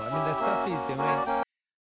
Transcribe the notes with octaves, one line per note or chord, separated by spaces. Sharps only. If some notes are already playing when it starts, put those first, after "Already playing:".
Already playing: E5
C#4 E4 G4
A#3 C#4 F#4
A#3 C#4 F#4
A#3 C#4 F#4
C#5
D5
A#3 C#4 G5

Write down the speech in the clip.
I mean, the stuff he's doing.